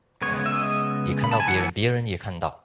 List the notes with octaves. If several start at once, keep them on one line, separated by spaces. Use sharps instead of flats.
C#3 G#3 B3 C#5
E5
D#5
B5
A5
G#5
E3 B3 F#5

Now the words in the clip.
啊，也看到别人，别人也看到，